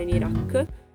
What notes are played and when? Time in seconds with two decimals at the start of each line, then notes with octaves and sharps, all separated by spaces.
0.12 A2
0.25 E2
0.35 F#2